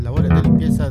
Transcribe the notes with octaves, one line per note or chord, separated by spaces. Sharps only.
F2 C#3
E2
E2 G3 A#3